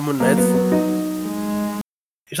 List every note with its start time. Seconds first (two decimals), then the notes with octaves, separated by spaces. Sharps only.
0.20 F#3 A#3
0.38 B3
0.54 B3
0.72 D#4
1.23 G#3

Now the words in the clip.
مون إيش